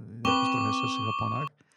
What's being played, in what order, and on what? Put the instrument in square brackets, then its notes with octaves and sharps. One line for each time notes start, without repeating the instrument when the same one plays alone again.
[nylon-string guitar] C4 B4 [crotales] C#6 D6 G7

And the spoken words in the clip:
jakimś trochę szerszych oponach.